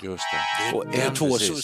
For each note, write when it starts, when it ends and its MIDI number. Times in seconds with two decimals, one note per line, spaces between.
0.18 0.70 76
0.18 0.70 79
0.18 0.70 80
0.18 0.70 82
0.18 0.70 83
0.18 0.70 85
0.78 1.10 47
0.78 1.10 51
0.78 1.10 56
0.78 1.10 63
0.78 1.10 70